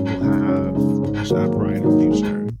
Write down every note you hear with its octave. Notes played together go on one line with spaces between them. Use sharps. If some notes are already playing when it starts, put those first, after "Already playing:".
Already playing: F#2
C#3 G#3 D#4
F#2
C#3 G#3 D#4
G#2
D#3 F#3 A#3 D#4
G#2
D#3 F#3 A#3 D#4
G#3